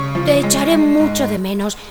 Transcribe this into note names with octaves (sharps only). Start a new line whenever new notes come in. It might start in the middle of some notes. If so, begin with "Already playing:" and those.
Already playing: C#3 C#6
F3
G#3
G#3
G#2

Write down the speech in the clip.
Te echaré mucho de menos.